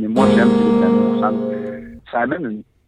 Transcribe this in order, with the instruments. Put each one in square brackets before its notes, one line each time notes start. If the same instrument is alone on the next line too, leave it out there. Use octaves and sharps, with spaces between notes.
[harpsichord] G#2 C3 [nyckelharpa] A#3